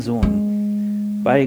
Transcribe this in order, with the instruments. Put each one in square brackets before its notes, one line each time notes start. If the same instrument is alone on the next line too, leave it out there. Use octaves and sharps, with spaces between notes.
[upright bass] G#3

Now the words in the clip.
Sohn. Bei